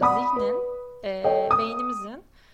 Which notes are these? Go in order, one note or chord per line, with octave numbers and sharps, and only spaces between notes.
D5 F#5 B5 D#6
B4
A4 C#5 D#5 G5
D#6